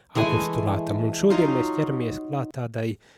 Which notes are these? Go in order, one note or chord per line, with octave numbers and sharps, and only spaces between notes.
E3 G#3 A3 G#5
F#3 D#4 F4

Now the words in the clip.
apustulātam. Un šodien mēs ķeramies klāt tādai